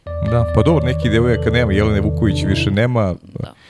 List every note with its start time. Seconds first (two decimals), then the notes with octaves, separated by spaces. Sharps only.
0.06 E2 D5
0.28 D5
0.38 E2
0.49 D5
0.70 D#3 C#5
1.02 C3 B4
1.34 E2 A4
1.66 E2
1.97 D#3
2.29 C3 D4
2.41 D#4
2.51 E4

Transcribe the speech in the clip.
Da, pa dobro, neki devojaka nema, Jelene Vuković više nema, Da.